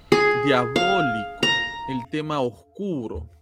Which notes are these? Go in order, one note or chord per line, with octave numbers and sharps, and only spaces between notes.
G#4
F5
A#5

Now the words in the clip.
diabólico, el tema oscuro.